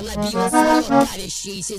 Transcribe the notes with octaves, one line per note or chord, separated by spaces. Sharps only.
G#3
F#3 A#3
B3 D#4
A#3 C#4